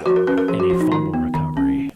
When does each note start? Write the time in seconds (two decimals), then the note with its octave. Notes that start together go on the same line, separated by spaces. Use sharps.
0.06 F3 F#4
0.16 A#4
0.27 C#4 B4
0.38 A#4
0.48 F3 G#4
0.60 F#4
0.70 F3 F4
0.81 D#4
0.92 D#3 F4
1.14 B3
1.34 D#3
1.57 C#4